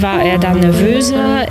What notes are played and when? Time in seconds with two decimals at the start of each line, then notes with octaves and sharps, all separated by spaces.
0.13 F4
0.34 F3
0.54 F3
0.74 A3
0.95 C#5
1.15 A3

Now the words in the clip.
war er dann nervöser,